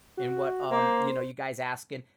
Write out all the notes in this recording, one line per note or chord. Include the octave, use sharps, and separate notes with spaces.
F#4
A#3 C5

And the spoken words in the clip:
and what um you know you guys asking.